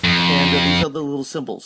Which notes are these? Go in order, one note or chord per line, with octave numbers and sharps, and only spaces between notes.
F2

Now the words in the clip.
and uh, these other little symbols.